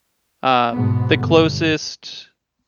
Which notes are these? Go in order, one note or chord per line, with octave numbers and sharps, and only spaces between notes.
G#2 B2 B3
G1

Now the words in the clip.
um, the closest